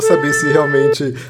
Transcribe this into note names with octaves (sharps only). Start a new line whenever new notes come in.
A4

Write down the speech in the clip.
saber se realmente,